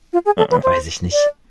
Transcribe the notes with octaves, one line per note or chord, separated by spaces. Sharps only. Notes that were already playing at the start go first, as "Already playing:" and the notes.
F4
G#4
A4
B4
C5
D5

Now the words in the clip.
Weiß ich nicht.